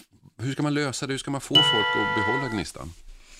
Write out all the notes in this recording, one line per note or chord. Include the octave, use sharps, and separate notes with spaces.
A4 B4 F5 F#7